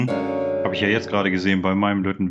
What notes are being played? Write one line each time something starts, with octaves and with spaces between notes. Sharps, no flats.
F#2 D3 G#3 C#5 F5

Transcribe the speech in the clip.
Mhm. Habe ich ja jetzt gerade gesehen bei meinem Lütten.